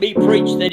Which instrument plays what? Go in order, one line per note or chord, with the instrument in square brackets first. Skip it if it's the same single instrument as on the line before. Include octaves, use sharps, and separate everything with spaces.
[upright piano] D3 F#3 A3 C4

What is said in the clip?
be preached that